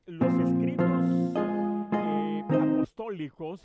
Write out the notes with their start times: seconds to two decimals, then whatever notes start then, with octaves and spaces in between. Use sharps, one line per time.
0.21 A#2 F3 C4 F4
0.79 A#2 F3 C4 F4
1.36 G#3 F4 G#4 D#5
1.92 G#3 F4 G#4 D#5
2.49 D#3 C4 D#4 C5 D#5